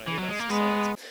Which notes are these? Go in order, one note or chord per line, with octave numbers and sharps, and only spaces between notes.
E3
F#3
G#3
A#3
G#3 B3